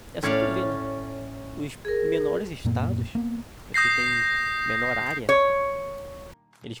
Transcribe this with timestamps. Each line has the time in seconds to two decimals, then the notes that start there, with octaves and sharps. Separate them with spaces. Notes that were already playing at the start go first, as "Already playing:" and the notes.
0.23 A2 C#4 C#5 D5 F5
1.85 G#4 A#4
2.65 F#2 A#2 A#3 B3
3.15 A#3 B3
3.74 D#6 G6 A#6 C7
5.29 C#5